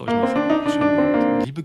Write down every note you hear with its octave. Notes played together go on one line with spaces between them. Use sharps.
A#3
C4
D4
D#4
D4
D4
C4
A#3